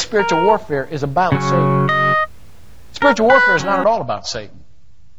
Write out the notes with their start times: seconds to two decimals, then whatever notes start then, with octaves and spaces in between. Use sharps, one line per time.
0.19 A#4
1.32 C#3 F#3 C#4
1.89 D#5
3.02 A#4
3.30 B4
3.59 F#3 C#4